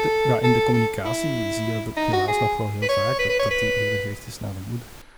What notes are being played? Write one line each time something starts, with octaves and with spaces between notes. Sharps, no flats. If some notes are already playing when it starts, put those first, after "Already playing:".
Already playing: A4
A4
A4
E4
D#4
F#4
G#4
B4
C#5
B4
B4
C#5
B4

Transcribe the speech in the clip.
De, ja, in de communicatie zie je dat ook helaas nog wel heel vaak. Dat, dat die eerder gericht is naar de moeder.